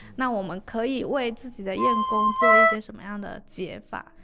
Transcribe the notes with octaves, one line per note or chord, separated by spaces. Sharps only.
C6
E5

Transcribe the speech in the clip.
那我们可以为自己的厌工做一些什么样的解法？